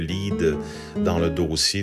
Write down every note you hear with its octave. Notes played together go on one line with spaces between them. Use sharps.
D#3
A3
D#2
D#2
G#3
C#4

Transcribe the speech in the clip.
lead dans le dossier